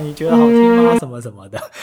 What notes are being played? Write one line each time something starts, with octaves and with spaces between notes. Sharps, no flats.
A#3